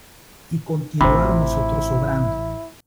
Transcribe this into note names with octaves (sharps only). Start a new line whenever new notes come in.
A1 C3 E4 F4 C5 B5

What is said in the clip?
y continuar nosotros obrando